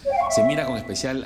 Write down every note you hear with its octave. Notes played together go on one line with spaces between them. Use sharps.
C#5
G5
F5
C#6
E5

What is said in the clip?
se mira con especial